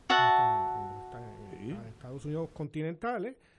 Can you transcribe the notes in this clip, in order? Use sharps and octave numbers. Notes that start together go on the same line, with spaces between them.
F#4 E5 F#5 A5